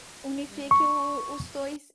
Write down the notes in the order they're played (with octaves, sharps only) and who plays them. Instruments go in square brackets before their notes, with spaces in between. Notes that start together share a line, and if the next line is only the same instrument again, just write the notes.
[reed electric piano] C#6